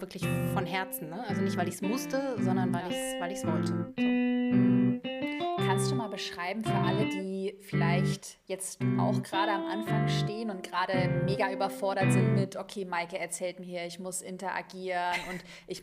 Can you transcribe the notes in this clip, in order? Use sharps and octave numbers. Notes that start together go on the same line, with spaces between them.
E2 C3 F3 C4
A2 E3 G3
D4
C2 B2 G3
C4
A2 F3
B3
C2 B2 G3
C4
D4
F4
C2 C3 G3 G4
D2 C3 G3 F4
E4
D4
D2 D3 G3
C2 B2 G3
E4
D2 D3 G3 F4
D2 C3 F3 C4
C2 C3 E3 G3 B3
A3